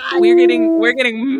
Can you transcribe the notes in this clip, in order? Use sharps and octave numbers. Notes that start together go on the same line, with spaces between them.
F4
E4